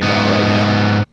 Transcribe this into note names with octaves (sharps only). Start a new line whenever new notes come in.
G#2 B3